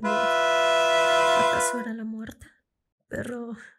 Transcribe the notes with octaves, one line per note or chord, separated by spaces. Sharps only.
F4 B4 E5